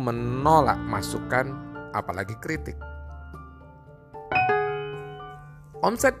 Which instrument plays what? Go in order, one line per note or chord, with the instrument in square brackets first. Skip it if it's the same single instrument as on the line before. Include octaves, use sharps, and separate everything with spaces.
[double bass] A#1 D4
[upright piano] F#5 D#7
[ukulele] G#4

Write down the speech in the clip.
menolak masukan, apalagi kritik. Omset